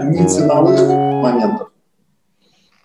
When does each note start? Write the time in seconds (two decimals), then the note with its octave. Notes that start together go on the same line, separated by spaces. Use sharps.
0.15 F#2 G#5
0.33 D#5
0.40 E5
0.51 C#3
0.64 E5
0.87 F#5
1.11 G#5
1.35 A5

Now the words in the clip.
неценовых моментов.